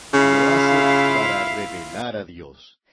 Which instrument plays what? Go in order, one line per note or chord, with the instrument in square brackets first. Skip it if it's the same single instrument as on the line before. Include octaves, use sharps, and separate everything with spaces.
[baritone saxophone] C#3 [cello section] E4 F4 F5